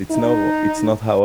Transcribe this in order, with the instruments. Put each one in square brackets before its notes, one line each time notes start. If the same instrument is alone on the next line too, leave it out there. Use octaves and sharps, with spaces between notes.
[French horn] D#4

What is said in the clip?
It's no it's not how